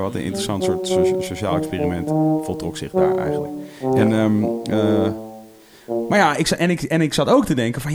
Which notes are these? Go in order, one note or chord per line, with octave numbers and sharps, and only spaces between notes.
G3
F#3
F#3
D#3
D3
D#3
F#3
D3
C3
A#2
A2
A#2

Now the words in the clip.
Wat een interessant soort so- sociaal experiment voltrok zich daar eigenlijk. En, ehm, eh, maar ja, ik, en, ik, en ik zat ook te denken van...